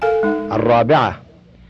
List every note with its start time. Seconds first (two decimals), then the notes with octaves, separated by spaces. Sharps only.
0.02 A4 A#4 F5 G#5
0.23 G#3 D#4 F#5
0.52 D#4